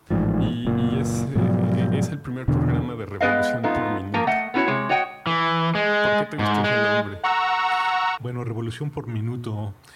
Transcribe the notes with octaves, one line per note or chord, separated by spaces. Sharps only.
A1 G#2 F3
F#1 A#2
G#2 B2 F3 F#3
E2 B2 D3
G#3 B3 B4 D#5 F5
F2 A3 B3 D#4 F4
F3 A#3 A#4
A3 D#5 F#5
B3 C#4 E4 F#4 C#5
C3 G#3 C#5
F#4 C#5 D#5 F#5 G5
E3
G#3
G#2
G#3
F#5 A#5 C#6 E6